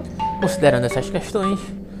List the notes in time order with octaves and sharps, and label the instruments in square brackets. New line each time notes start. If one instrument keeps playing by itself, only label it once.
[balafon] A5
C#5
D5
G4
D6